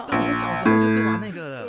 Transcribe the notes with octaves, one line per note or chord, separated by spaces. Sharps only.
A#1
A2